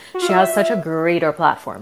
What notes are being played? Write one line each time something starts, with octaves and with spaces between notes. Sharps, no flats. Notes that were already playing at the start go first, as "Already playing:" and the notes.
F#4
F4
E5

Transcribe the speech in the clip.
She has such a greater platform.